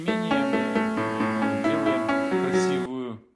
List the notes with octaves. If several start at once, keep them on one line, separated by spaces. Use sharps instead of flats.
A3
C#4
A3
A3
A2
A2
C#4
E4
E4
C#4
F#3
F#3